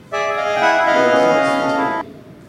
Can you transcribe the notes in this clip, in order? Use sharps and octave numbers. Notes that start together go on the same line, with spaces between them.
G#4 D5 E5
G#4
D#5 F5
G#4
G5
E4 E5 F#5
E4
D#5 F5
B3
C#4
C#4
C#4
A4
E4